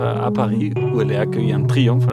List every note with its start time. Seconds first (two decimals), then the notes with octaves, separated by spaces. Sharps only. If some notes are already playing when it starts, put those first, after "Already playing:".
Already playing: A#2 G#4
0.15 G#3
0.35 A#2
0.55 A#2
0.76 C#3 F#4
0.97 C#3
1.18 F#3
1.38 C#3
1.58 B2
1.79 B2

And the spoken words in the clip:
à Paris où elle est accueillie en triomphe à